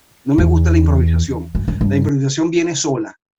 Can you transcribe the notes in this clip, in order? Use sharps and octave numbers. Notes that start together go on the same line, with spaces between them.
E2
F#2
F#2
G2